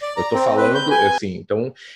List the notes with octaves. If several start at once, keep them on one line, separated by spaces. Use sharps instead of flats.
D5
A#5
C4
B4
G6
G#5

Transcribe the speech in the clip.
eu estou falando assim, então